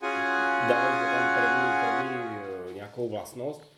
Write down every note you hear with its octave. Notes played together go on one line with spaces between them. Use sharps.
C#4 F4 F#4 G#4 F#5 G#5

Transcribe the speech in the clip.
dávali jsme tam první, první uh, nějakou vlastnost,